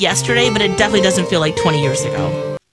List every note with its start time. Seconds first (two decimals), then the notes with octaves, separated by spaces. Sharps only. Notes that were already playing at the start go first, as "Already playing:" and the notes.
Already playing: A#4
0.11 C3
0.28 D2 G4
0.45 D2 A4
0.62 D2 G4
0.80 C4 A#4
0.90 A#4
0.97 A3 C5
1.14 A#2 A#4
1.31 A#2
1.48 A3
1.57 A#4
1.66 A#2
1.82 D3 C5
1.99 D3
2.17 D3
2.34 G3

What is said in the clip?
yesterday, but it definitely doesn't feel like twenty years ago.